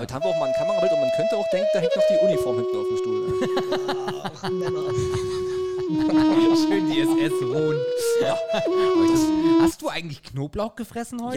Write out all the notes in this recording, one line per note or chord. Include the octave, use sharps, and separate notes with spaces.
E5
C#5
D#5
B4
C#5
D#5
F#4
F#4
D#4
D#4
E4
D#4
E4
F#4
A#4
B4
A#4
E5
E5
E4
F#4
E4
D#4
E4